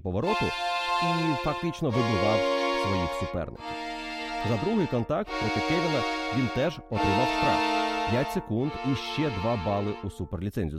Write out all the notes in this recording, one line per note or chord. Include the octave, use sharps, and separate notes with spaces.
F4 C5 F5 A5
C#4 F4 A#4 C#5
A#3 D#4 A#4 F5 A5
D#4 F#4 A#4 C#5 F5
A3 D#4 A#4 F5 A5
A#3 F4 A4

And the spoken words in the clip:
повороту, і фактично вибивав своїх суперників. За другий контакт проти Кевіна він теж отримав штраф. 5 секунд і ще 2 бали у суперліцензію.